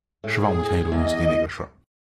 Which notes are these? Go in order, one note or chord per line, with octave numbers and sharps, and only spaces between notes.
A2 G#4
E2 D#5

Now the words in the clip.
释放五千亿流动资金的一个事儿。